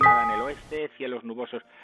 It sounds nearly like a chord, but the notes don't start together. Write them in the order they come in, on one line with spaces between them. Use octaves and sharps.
D#6 B6 G#5